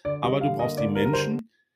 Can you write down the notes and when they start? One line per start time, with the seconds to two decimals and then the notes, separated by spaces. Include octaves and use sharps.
0.05 D3 D5
0.23 G3 D#5
0.41 D3 F5
0.59 A#3 D#5
0.77 D3 D5
0.95 G3 A#4
1.05 A#4
1.13 D3 C5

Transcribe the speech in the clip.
aber du brauchst die Menschen,